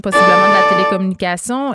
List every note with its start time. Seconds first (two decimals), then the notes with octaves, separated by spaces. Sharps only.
0.13 A4 D5